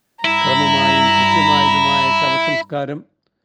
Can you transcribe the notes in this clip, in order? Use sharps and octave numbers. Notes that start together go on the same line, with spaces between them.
G2 E4 A#5